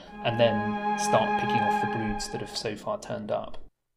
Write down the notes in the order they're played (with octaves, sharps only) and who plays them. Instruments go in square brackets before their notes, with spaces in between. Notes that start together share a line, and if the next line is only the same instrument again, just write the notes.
[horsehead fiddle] G#3 G#5